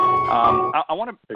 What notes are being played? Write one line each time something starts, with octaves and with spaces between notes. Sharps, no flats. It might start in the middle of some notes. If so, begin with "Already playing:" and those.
Already playing: C#6
D6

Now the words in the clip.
Um, I want to exactly.